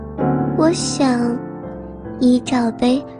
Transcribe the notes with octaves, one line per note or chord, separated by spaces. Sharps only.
D3 F#3 A#3 C4 C#4 D#4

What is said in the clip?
我想，一罩杯